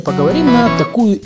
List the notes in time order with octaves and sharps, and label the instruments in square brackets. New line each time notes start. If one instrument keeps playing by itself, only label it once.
[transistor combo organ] F#3
B2
E3 B3 B4
E3 C#4 C#5
C#5